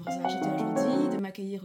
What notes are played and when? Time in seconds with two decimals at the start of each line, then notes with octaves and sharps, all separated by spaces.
0.07 C4 F5
0.25 F#3 F#5
0.41 D#3 F5
0.59 A3
0.76 C4 C#5
0.93 F#3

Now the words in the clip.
recevoir chez toi aujourd'hui, de m'accueillir